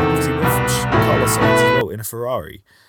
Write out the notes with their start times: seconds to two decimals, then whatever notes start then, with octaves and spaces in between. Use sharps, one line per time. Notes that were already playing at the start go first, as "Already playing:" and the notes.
Already playing: E2 C3 D#3 A4
0.42 C2 B2 G3 B4
0.92 B1 A2 E3 A4
1.41 B2 A3 E4 B4